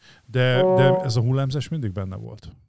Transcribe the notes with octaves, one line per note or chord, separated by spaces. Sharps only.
F#3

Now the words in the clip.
de, de ez a hullámzás mindig benne volt.